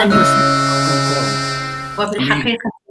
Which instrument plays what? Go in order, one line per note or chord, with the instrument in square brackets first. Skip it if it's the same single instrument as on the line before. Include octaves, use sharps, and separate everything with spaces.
[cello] C#3 [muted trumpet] C4 [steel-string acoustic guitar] E4 C#5 D#5 [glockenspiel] E6 F#6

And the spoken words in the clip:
المسيح حقا قام وبالحقيقة